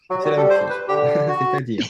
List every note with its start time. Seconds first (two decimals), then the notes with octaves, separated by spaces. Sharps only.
0.11 F#3 F#4
0.24 G3 F#4
0.37 G3 A4
0.50 C5
0.70 B4
0.88 D3 G4
1.28 F#4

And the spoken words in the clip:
c'est la même chose. C'est-à-dire.